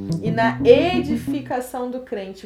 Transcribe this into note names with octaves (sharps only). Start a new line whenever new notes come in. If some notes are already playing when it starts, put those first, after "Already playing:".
Already playing: G2
E3
B2 E3
B3
E2 C#4
C#4
B2 B3
A#3
C#4